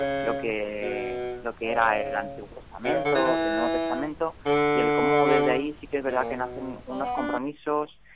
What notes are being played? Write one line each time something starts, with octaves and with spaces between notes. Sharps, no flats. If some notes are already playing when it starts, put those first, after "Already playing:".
Already playing: C#3
B2
C#3
B2
C#3
D3
E3
E3
D3
B2
A#2
B2
G3
B3
D4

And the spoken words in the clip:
lo que lo que era el Antiguo Testamento, el Nuevo Testamento y el cómo desde ahí sí que es verdad que nacen unos compromisos